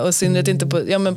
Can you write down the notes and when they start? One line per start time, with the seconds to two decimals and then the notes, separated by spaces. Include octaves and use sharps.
0.23 C#3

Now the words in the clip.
och synnerhet inte på, ja, men